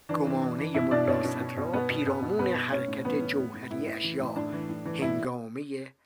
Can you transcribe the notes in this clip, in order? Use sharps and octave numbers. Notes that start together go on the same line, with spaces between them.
E3 D4
E3
E3
E3
B2 E4
B2 D4 D5
B2 C#4 C#5
B2
B2
B2
B2 B3 B4
B2
B2
B2
B2 B3 B4
B2
A2 C#4 C#5
A2
E3 B3 B4
A2
A2
A2
A2 E4
A2
E3
A2
A2 D4
E3
A2
E3
A2 E4